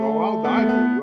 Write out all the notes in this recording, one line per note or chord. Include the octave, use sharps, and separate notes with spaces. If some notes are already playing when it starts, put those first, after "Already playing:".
Already playing: A3
B3
A3
B3